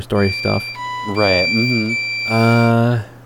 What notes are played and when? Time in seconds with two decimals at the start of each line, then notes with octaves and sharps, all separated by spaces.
0.18 D7
0.78 B5
1.18 D7
1.89 D7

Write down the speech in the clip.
Story stuff. Right. Mm-hmm. Uh,